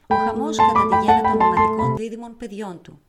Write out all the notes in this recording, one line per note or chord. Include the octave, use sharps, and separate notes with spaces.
A3 G5 B5
A3
A3 A5 C6
B5 D6
A3
G5 B5
A3 F#5 A5
G5 B5
A3
A5 C6
A3 A5 C6
C3 B5